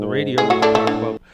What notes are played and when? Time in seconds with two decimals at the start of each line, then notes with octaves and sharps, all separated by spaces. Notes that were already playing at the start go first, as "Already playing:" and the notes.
Already playing: G#2
0.38 A2 G#3 G#4
0.50 F#3 F#4
0.62 D3 D4
0.75 A3
0.87 D3